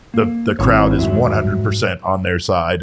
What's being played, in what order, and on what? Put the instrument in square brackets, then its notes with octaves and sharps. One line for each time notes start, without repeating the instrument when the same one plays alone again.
[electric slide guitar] A#3
[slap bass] G#1 G3 [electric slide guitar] C4 E4 C#5
[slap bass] E2 G2 D#3 [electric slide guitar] F#3 G#3 E5
[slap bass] G#2